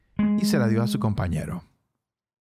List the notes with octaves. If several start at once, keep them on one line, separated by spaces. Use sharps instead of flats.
G#3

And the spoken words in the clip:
y se la dio a su compañero.